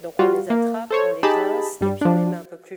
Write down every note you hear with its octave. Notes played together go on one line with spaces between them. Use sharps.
G3 F4 F#4
A#3
A4 C5 C#5
D#4 G4 G#4 A5 B5
G2 G3
F3 D4